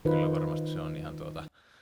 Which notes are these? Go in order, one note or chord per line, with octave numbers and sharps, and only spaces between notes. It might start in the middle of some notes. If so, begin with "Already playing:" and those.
D#3 D#4 F4 B4 C5